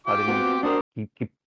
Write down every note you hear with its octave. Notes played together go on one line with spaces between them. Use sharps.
F4 G4 D6
B3 C4 F#4
D4 F#4 A#4 C5 D#6